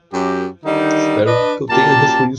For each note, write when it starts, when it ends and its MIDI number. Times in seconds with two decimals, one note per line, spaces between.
0.12 0.46 42
0.12 0.46 67
0.65 1.18 50
0.65 1.18 51
0.65 1.18 55
0.65 1.18 63
1.25 1.53 62
1.25 1.53 71
1.25 1.53 75
1.69 2.23 42
1.69 2.23 46
1.69 2.23 58
1.69 2.23 67
1.69 2.23 81